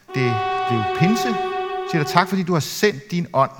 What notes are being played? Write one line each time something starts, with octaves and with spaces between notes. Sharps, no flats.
F#4 G4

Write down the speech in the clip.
det blev pinse. Vi siger dig tak, fordi du har sendt din ånd.